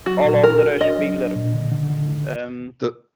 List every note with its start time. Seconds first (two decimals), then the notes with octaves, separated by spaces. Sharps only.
0.06 F#3 F#4
0.25 A#2
0.43 D4 A#4
0.62 F#4
0.81 D4 D#5
0.98 F#3
1.16 D4
1.35 A#2
1.54 D3
1.72 D3
1.90 D3
2.09 D3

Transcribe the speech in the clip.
alle anderen Spieler. Mhm. Ähm, da,